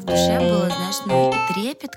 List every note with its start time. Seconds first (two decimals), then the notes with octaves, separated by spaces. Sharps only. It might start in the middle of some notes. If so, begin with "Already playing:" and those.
0.08 F2
0.40 F3
0.70 C#4
1.10 C3
1.32 A4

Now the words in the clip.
в душе было, знаешь, ну и трепет